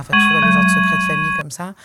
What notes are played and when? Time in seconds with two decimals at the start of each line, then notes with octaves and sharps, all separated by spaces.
0.12 G#3 C#6 G#6 D#7 F#7
0.42 F#3